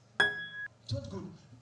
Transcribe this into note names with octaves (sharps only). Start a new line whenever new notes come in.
G#6